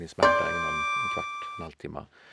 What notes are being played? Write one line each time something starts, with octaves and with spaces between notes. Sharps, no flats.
D5 C6 D6 G6